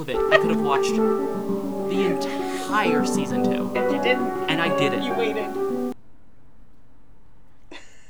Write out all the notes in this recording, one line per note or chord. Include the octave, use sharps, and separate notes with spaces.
G4 A4
G4
A3
G4
G4
A3
A4
G4
C#4
G3
G3
C#4
G4
C#4 G4
C#4
C#4
F#4
F#4
C#4
B3 A4
G3
G3
B3
G3
G3
F#4 B4
C#4
F#4
F#4
F#4
C#4
G3 C#5
F#4
C#4
F#4 G5
C#4
F#4
G4
B3